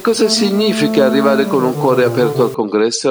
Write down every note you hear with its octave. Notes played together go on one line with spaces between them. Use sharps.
A3
A#3
A3
G3
D#3
D3
C3
A#2
D3
C3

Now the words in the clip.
cosa significa arrivare con un cuore aperto al congresso,